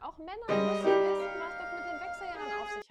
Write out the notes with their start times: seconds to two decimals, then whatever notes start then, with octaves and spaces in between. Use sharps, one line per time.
0.49 G3 G#3 D#5
0.84 G3 D#4 G4
1.20 F5
2.38 G#4